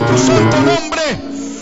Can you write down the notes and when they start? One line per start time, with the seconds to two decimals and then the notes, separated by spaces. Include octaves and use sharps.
0.01 A#2
0.10 B2
0.18 C3
0.27 B2
0.36 A2
0.45 A#2
0.54 C3
0.61 C#3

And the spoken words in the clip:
tu santo nombre.